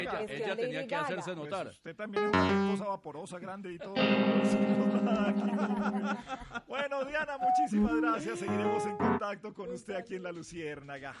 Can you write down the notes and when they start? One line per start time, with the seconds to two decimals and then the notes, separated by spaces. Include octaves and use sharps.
2.16 G#4
2.33 F#2
2.49 G3
3.96 G3 G#3 C4
7.40 F#5
7.70 G#3
7.89 D#4
8.48 G#2
8.65 G#4
9.00 F#2 C#3 G3 A3 B3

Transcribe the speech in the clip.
Ella, Es que ella Lady tenía que hacerse notar. Pues usted también es una co- cosa vaporosa, grande y todo, pero no decimos nada aquí. Bueno, Diana, muchísimas gracias. Seguiremos en contacto con usted aquí en La Luciérnaga.